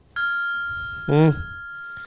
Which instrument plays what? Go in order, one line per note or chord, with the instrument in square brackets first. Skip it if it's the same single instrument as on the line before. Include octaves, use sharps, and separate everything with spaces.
[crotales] F6 G#6